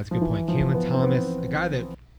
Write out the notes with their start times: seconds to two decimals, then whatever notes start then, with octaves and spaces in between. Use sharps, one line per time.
0.11 F3
0.21 E3
0.48 F3
0.74 B3
0.94 C4
1.02 B3